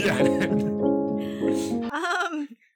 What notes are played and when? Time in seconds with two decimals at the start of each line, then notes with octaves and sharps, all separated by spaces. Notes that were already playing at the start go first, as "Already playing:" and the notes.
Already playing: G#3 C#4 E4
0.20 C#4 E4 G#4 C5
0.50 G#3
0.80 C#4 E4 G#4 C5
1.10 G#3
1.41 C#4 E4 G#4 C5
1.71 A#3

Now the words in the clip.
Yeah. a minute. Um,